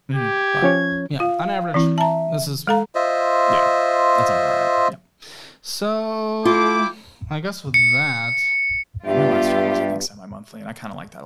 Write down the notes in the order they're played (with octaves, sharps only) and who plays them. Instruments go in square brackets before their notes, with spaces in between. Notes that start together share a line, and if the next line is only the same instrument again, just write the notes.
[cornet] G4 [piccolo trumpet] G#6
[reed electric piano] F3 C#4 C#5
[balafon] F4 [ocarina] F5
[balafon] E3 C4 E4
[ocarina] E5 [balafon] A5 A#5
[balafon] G#3 A4 A#5 [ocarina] F5
[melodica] F4 C5 D#5 E5
[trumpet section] E4 G5 D6 [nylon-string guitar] F4
[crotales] C#7
[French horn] G2 [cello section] B3 F4 G4 [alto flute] E5